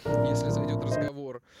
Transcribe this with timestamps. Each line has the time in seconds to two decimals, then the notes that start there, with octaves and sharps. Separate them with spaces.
0.05 A#1 A2 F3 C4 A#4 D5
0.48 A#1 A2 F3 C4
0.91 D3 C5 D#5